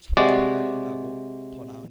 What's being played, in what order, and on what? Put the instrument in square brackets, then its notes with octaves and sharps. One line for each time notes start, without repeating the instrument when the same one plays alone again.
[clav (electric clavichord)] C3 G#3 F#4 D5